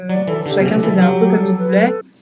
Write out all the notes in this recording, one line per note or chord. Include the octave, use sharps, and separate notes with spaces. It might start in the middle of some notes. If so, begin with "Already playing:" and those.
F#3 D5
E3 A4
D3 G4
B2
C#3
A4
E3
F#3 G4
G4
A4
B4
A4